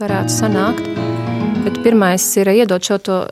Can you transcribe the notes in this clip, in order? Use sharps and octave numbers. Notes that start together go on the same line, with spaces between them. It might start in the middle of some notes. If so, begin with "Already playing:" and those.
A#2 D#4
D#4
G#3
E4
A#2 E4
A#3
G#3
B3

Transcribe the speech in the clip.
varētu sanākt. Bet pirmais ir iedot šo to,